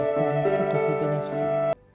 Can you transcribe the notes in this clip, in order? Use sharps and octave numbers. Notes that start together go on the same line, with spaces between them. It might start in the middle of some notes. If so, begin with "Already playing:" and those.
Already playing: D4 A4 E5
D3
G3
A4
D4
D3 E5